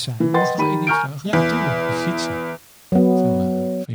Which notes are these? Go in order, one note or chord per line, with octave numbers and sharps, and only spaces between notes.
E3
B4 D#5 F#5 G5 C6 A6
D#3 G4 B5 D#7
G#5 A#5 C#6 F6 G6 D7
E2
F#3 B3